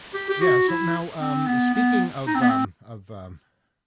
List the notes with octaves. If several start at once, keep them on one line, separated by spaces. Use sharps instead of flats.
G4
G4
F#4
E4
C4
B3
B3
D#4
C4
B3
C4